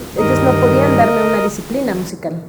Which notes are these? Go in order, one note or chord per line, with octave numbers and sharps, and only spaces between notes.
G2 D#3 G3 A#4 D#5